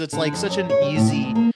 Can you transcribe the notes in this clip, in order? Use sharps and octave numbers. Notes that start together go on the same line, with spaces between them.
D3
F2
F#2
C#5
G3
A2
D#3
D2
A#3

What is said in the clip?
it's like such an easy